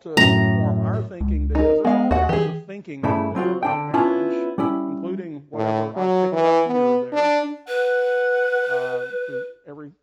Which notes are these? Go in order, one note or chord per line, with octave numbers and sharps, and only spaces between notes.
F#2 A2 A#5
C#2
D#4 A#4
G#3 B3 F5
D#2 F#4 F#5
E3 G4 G#4
G2 C#3 A3 E4
F#3 C4 F4 F#4
D3 D4 G5
B3 C#4 D4 E4 F4 C#5
G3 C#4 E4
A2
F#3
E3
B3
D4
B4 F#5